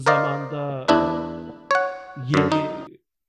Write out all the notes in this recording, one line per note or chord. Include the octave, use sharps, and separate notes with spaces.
A#4 C5 D5 D#5 F5
E2 D4 E4 B4
C#5 F#5
F#2 D3
D#4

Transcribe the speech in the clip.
zamanda e, yeni